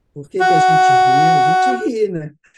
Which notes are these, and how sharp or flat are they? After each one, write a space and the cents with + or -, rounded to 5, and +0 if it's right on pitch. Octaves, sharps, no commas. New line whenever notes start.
F#4 +10